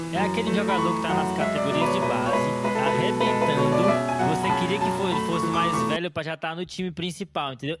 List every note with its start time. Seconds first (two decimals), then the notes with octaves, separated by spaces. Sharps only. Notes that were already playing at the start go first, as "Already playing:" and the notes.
Already playing: E3
0.15 F#2
0.47 A3
0.69 B5
0.78 E3 C#6
1.09 F#2 F#5
1.40 G#3 E5
1.56 D5
1.71 B2 D5
1.81 B4
1.86 C#5
2.02 B2 B4
2.26 C#5
2.33 G#3 B4
2.64 G#3 B4
2.75 A4
2.86 B4
2.94 B2
3.20 B4
3.26 G#3 A4
3.42 B4
3.57 B2 C#5
3.72 D5
3.84 D5
3.88 C#3 E5
4.09 G#5
4.19 F#2 F#5
4.43 B5
4.49 C#3 A5
4.81 F#2 A5
5.12 A3 B5
5.33 C#6
5.43 E3
5.53 D6
5.73 A3 C#6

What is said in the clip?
É aquele jogador que tá nas categorias de base, arrebentando, e você queria que ele fosse mais velho para já estar tá no time principal, entendeu?